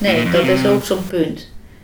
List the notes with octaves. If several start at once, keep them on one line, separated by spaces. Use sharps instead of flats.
A2
A#2
F2
F#3
C3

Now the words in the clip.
Nee, dat is ook zo'n punt.